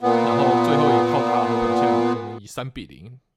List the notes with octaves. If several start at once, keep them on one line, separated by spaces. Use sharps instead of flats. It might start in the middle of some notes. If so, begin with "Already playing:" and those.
A#2 B3